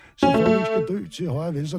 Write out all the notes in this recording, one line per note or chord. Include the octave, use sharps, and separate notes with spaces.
C#4
A3
A3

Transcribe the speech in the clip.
så folk ikke skal dø til højre og venstre.